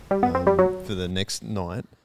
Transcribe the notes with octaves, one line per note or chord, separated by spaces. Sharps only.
G3
B3
C4
G3
F#3